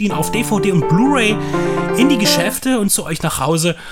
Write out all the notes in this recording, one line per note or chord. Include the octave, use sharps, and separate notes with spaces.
F2 A4
D3
G3 G4
G3 A4
F2 G4
D3
F3 F4
G4
F3 F4
G4
F3 F4
F3 D4
C4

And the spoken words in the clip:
ihn auf DVD und Blu-ray in die Geschäfte und zu euch nach Hause.